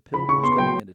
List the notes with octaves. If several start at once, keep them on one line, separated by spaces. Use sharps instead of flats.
C#3 B5
C#3 C#6
B3 C6
F#3 G5